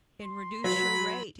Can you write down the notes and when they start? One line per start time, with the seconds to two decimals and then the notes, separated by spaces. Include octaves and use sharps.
0.23 C6
0.64 F#3 B5